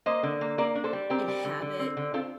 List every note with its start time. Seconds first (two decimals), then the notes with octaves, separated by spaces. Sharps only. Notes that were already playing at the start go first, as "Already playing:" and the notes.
0.06 A#3 C5 D#5
0.23 D3
0.41 A#3
0.58 A#3 A#4 D5
0.75 D4
0.84 A4 C5
0.93 G3
1.10 C4 G4 A#4
1.28 G3
1.44 D3
1.62 D3
1.79 C4
1.97 D3
2.14 C4 F4 A4